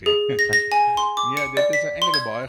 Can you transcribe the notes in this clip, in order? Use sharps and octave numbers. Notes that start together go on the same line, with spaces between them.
G#4
A#6
A#6
G#5
C6
D6
C#7
D5
B6
C6
G#6